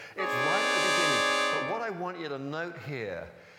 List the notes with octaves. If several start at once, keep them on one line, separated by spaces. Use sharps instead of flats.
C4 D#4 G#4 C#5 D5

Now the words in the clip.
It's right at the beginning. But what I want you to note here